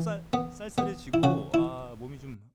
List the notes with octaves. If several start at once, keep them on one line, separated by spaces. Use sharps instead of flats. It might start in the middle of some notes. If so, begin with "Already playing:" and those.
Already playing: E3
B3
B3
E4
C#3 F#4
E4